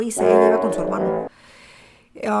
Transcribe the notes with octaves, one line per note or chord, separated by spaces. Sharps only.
F#2
G#1
A1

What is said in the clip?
hice, ella iba con su hermano.